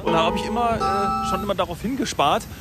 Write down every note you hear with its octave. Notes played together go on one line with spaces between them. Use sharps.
A3 G#4 A4 B4 A#5
G4 E6